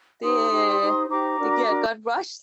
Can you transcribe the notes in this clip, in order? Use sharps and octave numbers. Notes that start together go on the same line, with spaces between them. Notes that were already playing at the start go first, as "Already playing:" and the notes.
D#4 G4 C5 C6 D#6
D#4 G4 C5
D#4 G4 C5
D#4 G4 C5 A#5 D6
D4 F#4 A#4
D4 F#4 A#4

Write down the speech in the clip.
Det, øh, det giver et godt rush.